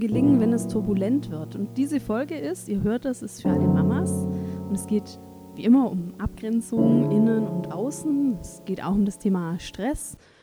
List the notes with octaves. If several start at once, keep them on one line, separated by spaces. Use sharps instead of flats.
A#2 F#3 B3 E4
F#2 D3 F#3 A3 C4
D3 F3 G#3 C#4 E4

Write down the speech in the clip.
gelingen, wenn es turbulent wird? Und diese Folge ist, ihr hört das, ist für alle Mamas und es geht wie immer um Abgrenzung innen und außen. Es geht auch um das Thema Stress